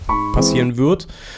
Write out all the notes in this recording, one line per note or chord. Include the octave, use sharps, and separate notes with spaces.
G#2 B5 C#6
E3 G#3 C4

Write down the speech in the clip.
passieren wird,